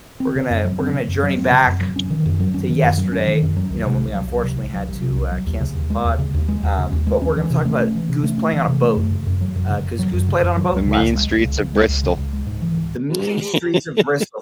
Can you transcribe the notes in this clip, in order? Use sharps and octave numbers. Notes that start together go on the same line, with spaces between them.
C4
C#3
F#2
F#3
C4
C#3
F#2
F#3
C4
C#3
F#2
F#3
C#4
D#3
F#2
F#3
C#4
D#3
F#2
F#3
C#4
D#3
F#2
F#3
C2
C3
C2
F#3
C2
C3
C2
F#3
C2
C3
C2
F#3
D#2
C#3
D#2
G#3
D#2
C#3
D#2
G#3
D#2
C#3
D#2
G#3
C#4
E3
C3
A3
C#4
E3
C3
A3
C#4
E3
C3
A3
F#2
C#3
F#2
F#3
F#2
C#3
F#2
F#3
F#2
C#3
F#2
F#3
C#2
C#3
C#2
G#3
C#2
C#3
C#2
G#3
C#2
C#3
C#2
G#3
G#2
E3